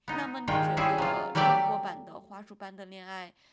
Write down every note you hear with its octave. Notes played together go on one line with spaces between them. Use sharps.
B3 D#4
D#3 G3 G#3 F4 G5
G3 C4 C#4 E4 G#4
F#3 F4
F#3 G3 A3 G4 D5 E5